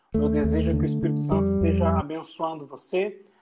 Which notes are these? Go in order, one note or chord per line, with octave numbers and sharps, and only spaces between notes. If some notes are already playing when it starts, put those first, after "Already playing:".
D#2 A3
D#2
D3
D3
F2 G3
F2